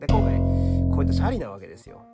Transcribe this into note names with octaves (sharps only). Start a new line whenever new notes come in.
F1